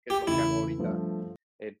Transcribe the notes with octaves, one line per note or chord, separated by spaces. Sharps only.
G4
E2 C#3 E3 A3 E4
G2 F3 A3